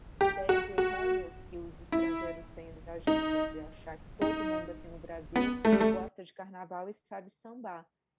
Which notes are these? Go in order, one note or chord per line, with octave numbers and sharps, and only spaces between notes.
G4
F#4
F#4
E4
D#4
D#4
B3
A3
G3
A3